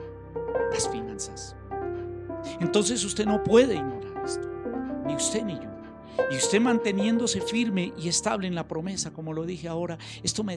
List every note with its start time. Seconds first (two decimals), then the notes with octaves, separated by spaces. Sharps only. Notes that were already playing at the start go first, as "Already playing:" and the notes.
Already playing: A#4
0.36 A#4
0.48 A#4
0.55 C5
0.59 A#4
0.72 A4
0.84 G4
1.71 G4
1.81 F4
2.29 E4
2.46 E4
2.62 F4
3.27 G4
3.76 G4
4.16 G4
4.24 F4
4.65 A#3
4.73 C4
4.89 D4
5.05 E4
6.19 C5
6.43 A#4
6.67 A#4
6.99 C5
7.16 A#4
7.40 A#4